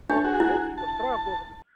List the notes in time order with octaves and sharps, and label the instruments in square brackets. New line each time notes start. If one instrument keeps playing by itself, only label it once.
[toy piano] D4 [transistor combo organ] A4 C#5
[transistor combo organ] F#4 G#4
[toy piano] E4
[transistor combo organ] A5